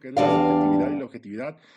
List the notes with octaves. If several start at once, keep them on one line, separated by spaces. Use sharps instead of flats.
E2 G3 D4 F5